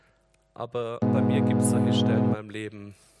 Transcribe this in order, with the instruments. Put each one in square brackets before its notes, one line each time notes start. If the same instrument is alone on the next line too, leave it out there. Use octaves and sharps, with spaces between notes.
[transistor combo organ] G#2 B2